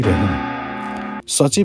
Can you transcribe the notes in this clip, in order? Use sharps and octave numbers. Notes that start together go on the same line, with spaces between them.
C#2 B2 C#4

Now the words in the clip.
रेहुन सचिव